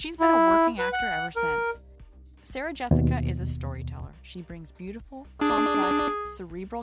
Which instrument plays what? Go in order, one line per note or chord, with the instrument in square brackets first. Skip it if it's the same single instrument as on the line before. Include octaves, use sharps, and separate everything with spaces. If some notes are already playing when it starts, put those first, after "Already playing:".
[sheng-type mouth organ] E4
B4
F#5
A#4
[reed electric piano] D#2 B2
[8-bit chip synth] D4 [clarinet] G#4